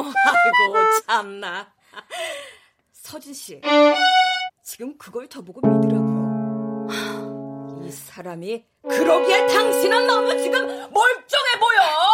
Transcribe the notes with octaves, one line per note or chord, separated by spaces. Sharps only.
G5
F5
B5
A4
D4
F#5
C#3 A3
C#4 B4